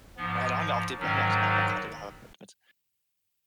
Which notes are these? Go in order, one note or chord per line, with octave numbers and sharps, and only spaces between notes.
G#2 F3 B3
G#2 D#3 F#3 C#4
D#4